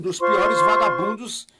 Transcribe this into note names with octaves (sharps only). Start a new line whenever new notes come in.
F4 C5 C6 C#6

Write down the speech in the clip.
dos piores vagabundos